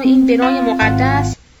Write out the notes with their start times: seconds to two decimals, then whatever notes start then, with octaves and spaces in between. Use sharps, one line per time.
0.05 C4
0.42 F4
0.81 G#1 F4 F#5